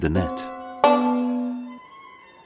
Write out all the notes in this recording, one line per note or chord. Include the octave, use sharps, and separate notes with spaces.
C4 C5
B3 D4 B4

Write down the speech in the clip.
the net.